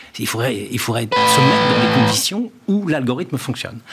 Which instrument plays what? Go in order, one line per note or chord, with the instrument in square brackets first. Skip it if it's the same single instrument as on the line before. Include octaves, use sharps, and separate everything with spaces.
[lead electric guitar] A2 B4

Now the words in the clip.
Il faudrait, il faudrait se mettre dans les conditions où l'algorithme fonctionne.